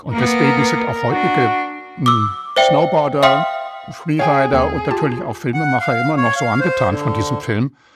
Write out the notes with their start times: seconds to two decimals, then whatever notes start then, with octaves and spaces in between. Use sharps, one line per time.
0.12 A#3 B3 A#4
1.11 D4 F#4
2.06 D6 E6
2.56 C5 D5 E5 G5
3.23 E5 F5 G5 C6 D#6 F6
4.19 G#4 C#5 F5 G5 G#5
4.53 D#2 D3 C4 G#4
4.91 F4 G4 A5
5.54 F#5
5.81 F5
6.17 C#5
6.36 F5
6.60 C5
6.89 D3